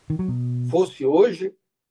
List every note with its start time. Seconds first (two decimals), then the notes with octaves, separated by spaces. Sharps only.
0.10 D#3
0.19 F#3
0.28 B2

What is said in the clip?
Fosse hoje,